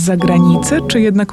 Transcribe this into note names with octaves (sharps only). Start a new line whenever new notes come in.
G2 E3 B3 D4 C#6
D2 C#3 F#3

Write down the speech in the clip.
zagranicy, czy jednak